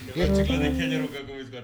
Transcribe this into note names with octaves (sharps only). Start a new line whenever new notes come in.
D2 G3
D3 C4